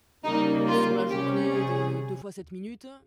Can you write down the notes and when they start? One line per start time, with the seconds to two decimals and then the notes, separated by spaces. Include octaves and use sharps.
0.24 C#3 G3 A#3 D#4
0.67 F4
1.10 C3 G3 C#4 G4
1.53 G#4